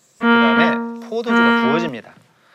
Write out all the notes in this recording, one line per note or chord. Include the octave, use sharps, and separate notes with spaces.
A#3
A#3